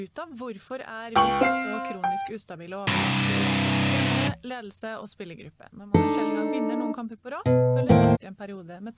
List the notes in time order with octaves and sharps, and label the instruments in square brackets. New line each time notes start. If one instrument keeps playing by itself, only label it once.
[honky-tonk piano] C#2 G5 C#6 F#7
C4 F5 C7
G5
[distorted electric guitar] C2 G2
[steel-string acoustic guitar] D4 D#4 A4
B2
D#2 A2 A#3 C5 G5